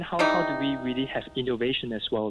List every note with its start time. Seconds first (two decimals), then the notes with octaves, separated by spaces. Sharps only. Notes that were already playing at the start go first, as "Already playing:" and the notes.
0.19 E3 G3 D#4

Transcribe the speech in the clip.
how, how do we really have innovation as well,